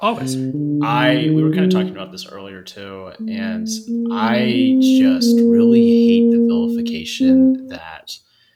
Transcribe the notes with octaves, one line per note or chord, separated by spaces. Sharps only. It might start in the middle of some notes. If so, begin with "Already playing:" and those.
C3
D3
D3
D#3
F#3
A3
A#3
A3
C4
A#3
C4